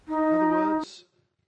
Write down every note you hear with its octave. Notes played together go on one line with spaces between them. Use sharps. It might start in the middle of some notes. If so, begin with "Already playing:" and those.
D#4